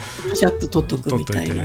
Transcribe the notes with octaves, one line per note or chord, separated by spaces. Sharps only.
F#4
G4
A4